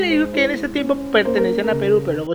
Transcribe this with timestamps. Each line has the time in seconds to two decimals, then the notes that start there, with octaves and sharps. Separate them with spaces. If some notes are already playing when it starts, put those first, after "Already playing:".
Already playing: G#3
0.10 C5
0.32 E4 C5
0.79 C#4
1.25 A#3 C5
1.38 A#4
1.64 A#4
1.71 C#3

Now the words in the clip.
le digo que en ese tiempo pertenecían a Perú, pero luego